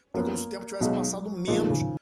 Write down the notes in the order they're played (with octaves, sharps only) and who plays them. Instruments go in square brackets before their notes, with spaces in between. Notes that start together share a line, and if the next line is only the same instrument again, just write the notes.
[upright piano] F#2 F3 B3 [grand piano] A#3
[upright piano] B1 B2 G#3 D#4 F#4 [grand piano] F#3
[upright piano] B1 A#2 G#3 [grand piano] F3
[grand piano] D#3
C#3
C#3